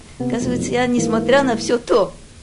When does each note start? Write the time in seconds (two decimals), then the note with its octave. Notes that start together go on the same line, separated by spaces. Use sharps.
0.20 C3 B3
0.40 F1 B1 F2
0.70 G#1
0.97 G#2 E3 A#3